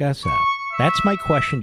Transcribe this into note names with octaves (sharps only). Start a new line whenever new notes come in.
C#6
E5
E5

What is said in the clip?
us out? That's my question